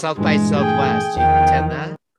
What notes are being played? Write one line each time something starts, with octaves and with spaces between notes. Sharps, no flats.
G2 A#2 E3 G#3
A3 G#4 G5
E2 D#3 F3 G5